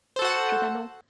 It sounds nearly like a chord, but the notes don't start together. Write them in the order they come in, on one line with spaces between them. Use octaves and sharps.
C5 A4 F#4 F#5